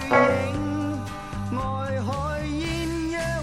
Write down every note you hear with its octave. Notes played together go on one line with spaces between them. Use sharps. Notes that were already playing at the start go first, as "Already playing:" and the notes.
B2 C#4 E5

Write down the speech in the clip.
影，外海鸳鸯